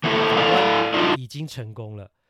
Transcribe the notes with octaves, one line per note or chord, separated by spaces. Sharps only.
E3 A3 A#3 E4 F#4 A4
E4 A4 D5 F5
F#3 D4 D#4 F4